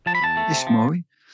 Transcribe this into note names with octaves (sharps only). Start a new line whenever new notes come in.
F3 A5
B5
E2 A5
A3
C3
F3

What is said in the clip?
Is mooi.